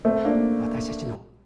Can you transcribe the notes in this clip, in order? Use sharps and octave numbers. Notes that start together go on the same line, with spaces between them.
A3 C4
A#3 D4